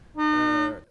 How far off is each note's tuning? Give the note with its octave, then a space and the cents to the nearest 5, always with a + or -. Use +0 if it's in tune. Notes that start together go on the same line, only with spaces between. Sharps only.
D#4 -40